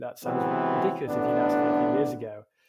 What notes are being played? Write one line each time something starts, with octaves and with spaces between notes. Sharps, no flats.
C3 E3 F#3 G#3 B3 C4
A1 D3 B3 D4